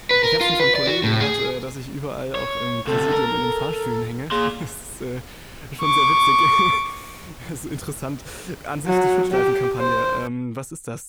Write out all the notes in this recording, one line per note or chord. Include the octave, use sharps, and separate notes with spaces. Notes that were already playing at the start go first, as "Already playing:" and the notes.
B4
A#4
F4
B4
D5
F#4
A2
G#4
C#5
D2 C3 A4
A#4
A4
A#3 G#4 C6
C#6 D6
F#3
G4
C5